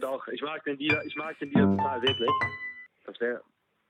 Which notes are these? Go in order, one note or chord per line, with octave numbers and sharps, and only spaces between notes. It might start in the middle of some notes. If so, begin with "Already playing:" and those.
D7
G2
A5
F#7
C6
B6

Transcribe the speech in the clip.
Doch, ich mag den Dieter, ich mag den Dieter total wirklich. Das wäre